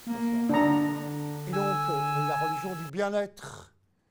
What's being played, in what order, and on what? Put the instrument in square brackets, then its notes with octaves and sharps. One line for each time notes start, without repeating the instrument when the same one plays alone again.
[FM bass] A#3
[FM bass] D3 [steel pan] D4 A#5
[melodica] G#5 E6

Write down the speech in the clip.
60. Et donc, euh, la religion du bien-être,